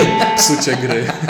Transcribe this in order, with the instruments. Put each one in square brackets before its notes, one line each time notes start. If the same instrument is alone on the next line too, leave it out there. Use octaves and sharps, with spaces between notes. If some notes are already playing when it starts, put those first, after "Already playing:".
Already playing: [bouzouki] A3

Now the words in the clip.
psucie gry